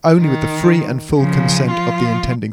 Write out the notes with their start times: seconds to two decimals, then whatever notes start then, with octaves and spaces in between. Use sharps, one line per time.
0.19 D#3
1.16 C#3 F3
1.70 F3 F4